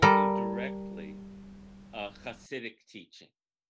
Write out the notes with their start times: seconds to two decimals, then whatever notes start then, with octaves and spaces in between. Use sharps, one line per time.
0.02 G3 A4 A#4